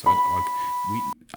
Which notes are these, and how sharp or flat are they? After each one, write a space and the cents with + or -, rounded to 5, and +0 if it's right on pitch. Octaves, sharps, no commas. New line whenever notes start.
B5 +0